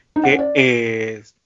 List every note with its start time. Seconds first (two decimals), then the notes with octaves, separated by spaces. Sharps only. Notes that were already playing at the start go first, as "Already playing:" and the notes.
0.16 D#4
0.24 F#5
0.31 C#4
0.39 D5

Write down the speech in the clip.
que eh,